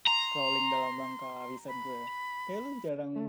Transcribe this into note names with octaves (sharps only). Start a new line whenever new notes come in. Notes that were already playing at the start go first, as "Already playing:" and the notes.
A#5 C6
B5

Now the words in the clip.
scrolling dalam langkah riset gue. Ya. Kayak lu jarang hmm.